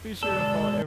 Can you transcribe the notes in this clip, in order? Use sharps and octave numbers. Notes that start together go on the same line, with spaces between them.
D2 B2 G#3 A4 D5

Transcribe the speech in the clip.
be sure to follow Air